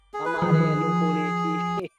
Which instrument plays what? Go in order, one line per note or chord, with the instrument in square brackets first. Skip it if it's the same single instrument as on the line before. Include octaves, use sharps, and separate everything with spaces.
[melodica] G#4
B4
G#4
[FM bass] F3
D#3
F3